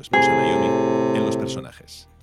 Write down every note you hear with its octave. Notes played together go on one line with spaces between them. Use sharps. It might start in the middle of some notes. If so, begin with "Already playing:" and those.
A2 C3 G#4